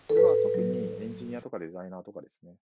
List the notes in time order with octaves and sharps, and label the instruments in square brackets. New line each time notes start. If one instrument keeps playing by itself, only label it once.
[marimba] A4
A2 B4
F#3
F#3